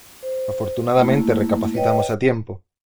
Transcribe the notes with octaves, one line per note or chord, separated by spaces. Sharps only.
C5
A3 A#3 E4
B4 C#5 D#5 G5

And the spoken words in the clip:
Afortunadamente recapacitamos a tiempo,